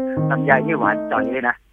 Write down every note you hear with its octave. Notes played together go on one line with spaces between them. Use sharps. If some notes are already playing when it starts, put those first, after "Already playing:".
Already playing: C4
D#3
A3
D#4
C4